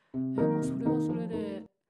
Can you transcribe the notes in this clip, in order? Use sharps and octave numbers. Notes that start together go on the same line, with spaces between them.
C3
D#3 A#3 D#4 A#4
C3
D#3 A#3 D#4 A#4
F3
A3 D#4 A#4